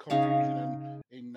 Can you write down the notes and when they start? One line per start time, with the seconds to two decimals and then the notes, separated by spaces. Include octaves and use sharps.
0.10 C#3 D#4 F5 C#6